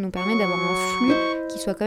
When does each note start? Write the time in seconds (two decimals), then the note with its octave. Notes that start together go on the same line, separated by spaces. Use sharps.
0.15 F#3 C#6
1.08 E4 C5 D#5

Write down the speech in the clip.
nous permet d'avoir un flux qui soit quand